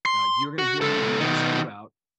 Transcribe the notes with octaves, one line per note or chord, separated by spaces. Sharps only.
C6
F#4
C#2 A4
B2 D#3